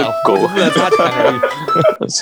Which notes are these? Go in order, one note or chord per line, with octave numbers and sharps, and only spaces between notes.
E5
G#5
D#4
D5
D6
D4
B3
B5
E6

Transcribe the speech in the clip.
狗负责擦墙而已。